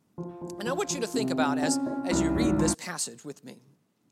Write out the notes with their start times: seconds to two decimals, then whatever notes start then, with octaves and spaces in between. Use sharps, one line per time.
0.18 F3
0.41 F3
0.66 F3
0.90 F3
1.14 C3
1.39 C4
1.62 C#4
1.86 C#4
2.11 C2
2.35 G#1
2.59 F3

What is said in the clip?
And I want you to think about as, as you read this passage with me.